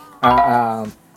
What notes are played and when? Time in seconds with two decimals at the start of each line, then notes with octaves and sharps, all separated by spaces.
0.24 D6
0.31 B5
0.38 F5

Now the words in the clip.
a, a,